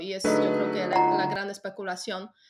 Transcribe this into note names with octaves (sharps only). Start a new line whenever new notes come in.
D3 F#3 A3 D#4 G#4 B4
F4 F#5 A#5